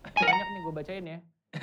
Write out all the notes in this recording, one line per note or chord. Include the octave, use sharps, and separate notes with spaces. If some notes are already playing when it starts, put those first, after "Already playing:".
G#5
A#4
F#5
A#5